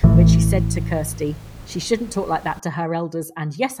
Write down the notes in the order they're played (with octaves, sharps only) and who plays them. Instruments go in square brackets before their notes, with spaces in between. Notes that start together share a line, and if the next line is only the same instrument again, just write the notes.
[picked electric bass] A1 A2 E3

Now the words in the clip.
When she said to Kirsty, she shouldn't talk like that to her elders, and yes,